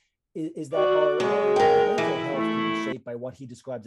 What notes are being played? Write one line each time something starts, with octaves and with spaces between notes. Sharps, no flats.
F#4 D5
F#3 G#3
A#4 G5
E3 E4
A3 E4